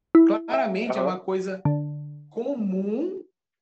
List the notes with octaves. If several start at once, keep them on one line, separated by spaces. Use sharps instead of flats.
E4
E5
D3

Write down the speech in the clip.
claramente é uma coisa comum,